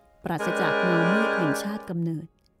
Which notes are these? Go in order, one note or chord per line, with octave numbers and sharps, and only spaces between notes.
G#3 C#4 G4 A#4 B4 D5